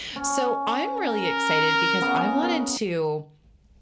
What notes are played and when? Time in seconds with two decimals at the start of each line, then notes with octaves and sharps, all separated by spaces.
0.16 C#4
1.07 A#4
2.01 C#3 B3
2.42 A#4